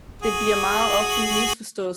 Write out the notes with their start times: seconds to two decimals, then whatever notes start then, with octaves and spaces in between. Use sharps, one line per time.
0.22 F#4 G#4